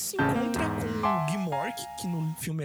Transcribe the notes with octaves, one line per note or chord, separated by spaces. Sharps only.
A1 F2 C#3 C#4 A5 G6
A#3 C4
E2 G#2
E5 F#5 G#5 A5 C6 D6
F5 G#5 A#5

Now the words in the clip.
se encontra com o Gimork, que no filme